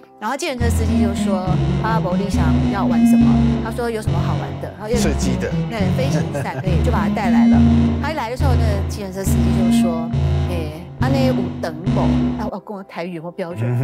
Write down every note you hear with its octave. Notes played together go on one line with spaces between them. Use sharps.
E2 B2 G#3
A#3
G#3
C#2 C#3 E3
F#3
E3
F#3
D#2 C#3 B3
B3
A#3
C#2 C#3
F#2 C#3
C#2 C#3 G#3
F#3
E3
F#2 C#3 F#3
E3
D#2 C#3 E3
G#3
A#3
E2 C#3
E2 C#3
D#2 C#3 A#3
E2 C#3
F#2 C#3 B3
C#2 C#3 B3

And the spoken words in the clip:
然后计程车司机就说：“阿伯，利想要玩什么？”他说：“有什么好玩的？”然后又刺激的，那飞行伞可以，就把他带来了。他一来的时候，那个计程车司机就说：“诶，啊那有等不？啊，我跟我台语有没有标准？